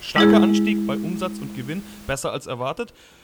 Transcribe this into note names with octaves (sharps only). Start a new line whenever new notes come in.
G#3 E4 G#4